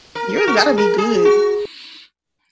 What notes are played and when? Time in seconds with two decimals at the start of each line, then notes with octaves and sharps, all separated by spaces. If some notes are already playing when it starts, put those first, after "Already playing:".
0.15 A#4
0.36 A#4
0.47 F#4
0.57 G#4
0.78 A#4
0.98 G#4
1.25 F#4